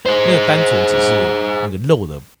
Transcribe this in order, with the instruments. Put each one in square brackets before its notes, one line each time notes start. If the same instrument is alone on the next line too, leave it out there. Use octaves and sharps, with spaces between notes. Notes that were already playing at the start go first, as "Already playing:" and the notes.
[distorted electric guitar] G#4 C5